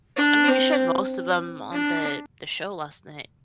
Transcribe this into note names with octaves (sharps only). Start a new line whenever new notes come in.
D4
C4
D4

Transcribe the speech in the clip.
I mean, we shared most of them on the the show last night.